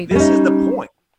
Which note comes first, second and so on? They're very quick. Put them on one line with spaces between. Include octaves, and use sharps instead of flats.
G3 C#4 D#4